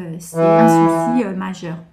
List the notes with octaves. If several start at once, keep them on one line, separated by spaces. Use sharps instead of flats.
E3